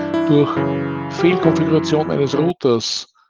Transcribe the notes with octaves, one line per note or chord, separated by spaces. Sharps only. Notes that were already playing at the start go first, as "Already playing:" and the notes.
Already playing: G2 E3 D4 E4
E4
F#2 C#3 E3
G4
F#4
F#2 E3 E4
C#3 E3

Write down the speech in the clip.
Durch Fehlkonfiguration eines Routers